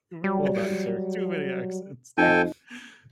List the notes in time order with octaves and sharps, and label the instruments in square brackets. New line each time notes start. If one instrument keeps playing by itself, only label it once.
[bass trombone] F#3 [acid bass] G3
[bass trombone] F2 [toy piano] D#4 D#5 [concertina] A4 G5 G#5